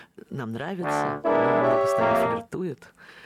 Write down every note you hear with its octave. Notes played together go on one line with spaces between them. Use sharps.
D2 D3
G#3 B3 D4 E4 A#4
G4 C#5 E5
F2 A#3